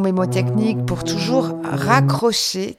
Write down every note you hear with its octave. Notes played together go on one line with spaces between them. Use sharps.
B2
E3
C#3